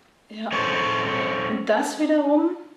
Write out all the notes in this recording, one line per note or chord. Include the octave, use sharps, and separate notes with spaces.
C4 C#4 A4 C5 C#5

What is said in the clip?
Ja. Und das wiederum